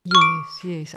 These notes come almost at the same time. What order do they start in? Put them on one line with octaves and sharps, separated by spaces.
F6 C#6 D6 D7